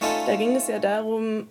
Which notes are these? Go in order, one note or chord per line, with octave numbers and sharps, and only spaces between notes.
A3 C#4 D#4 F4 A4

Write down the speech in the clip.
da ging es ja darum...